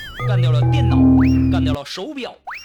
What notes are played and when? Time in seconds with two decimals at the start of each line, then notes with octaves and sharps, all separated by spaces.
0.20 B2
0.62 E2
0.90 C4